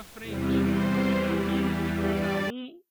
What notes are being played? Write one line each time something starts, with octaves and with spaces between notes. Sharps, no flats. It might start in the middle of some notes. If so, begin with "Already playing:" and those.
E2 C3 E3 G3
C5
E2 E3 G3
G2 G3 D5